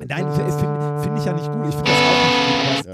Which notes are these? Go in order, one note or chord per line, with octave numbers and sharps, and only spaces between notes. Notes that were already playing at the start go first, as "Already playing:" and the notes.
D3
C#3 B3 A4